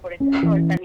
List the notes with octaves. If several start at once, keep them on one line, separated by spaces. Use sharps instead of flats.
C#4
E3